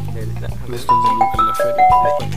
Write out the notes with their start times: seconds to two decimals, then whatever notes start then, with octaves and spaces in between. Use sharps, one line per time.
0.89 B5
1.05 B5
1.21 G5
1.39 E6
1.60 D5
1.78 F#5
1.92 B5
2.05 D5